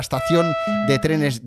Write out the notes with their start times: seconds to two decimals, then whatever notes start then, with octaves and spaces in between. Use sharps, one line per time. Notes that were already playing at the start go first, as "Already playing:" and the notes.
0.15 E5 D7
0.67 G#3